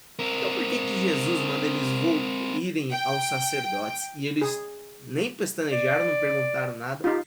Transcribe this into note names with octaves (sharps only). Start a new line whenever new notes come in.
C4 A#4
G5
G#4
D5
D#4 F4 G4